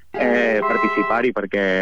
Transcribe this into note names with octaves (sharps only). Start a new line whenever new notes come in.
G#3 G4 G#4 F5
E5 C6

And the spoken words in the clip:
eh, participar-hi perquè